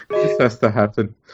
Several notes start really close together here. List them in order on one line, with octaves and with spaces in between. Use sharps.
G#4 D#5 F#4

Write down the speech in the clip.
this has to happen.